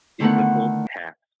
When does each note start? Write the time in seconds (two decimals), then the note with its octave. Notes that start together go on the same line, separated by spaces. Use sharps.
0.20 D3 D#3 A3 B3 E4 F#5